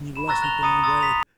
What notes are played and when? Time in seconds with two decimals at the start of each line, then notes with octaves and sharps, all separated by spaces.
0.16 B5 E7
0.28 A#5 C#6 E6 F#6 A6 A#6
0.42 F#6 A#6 F7 G7
0.62 A#5 B5 D#6 A6 C#7 D#7
0.83 B5 C6 D#6 E6 A6
1.00 B6 F7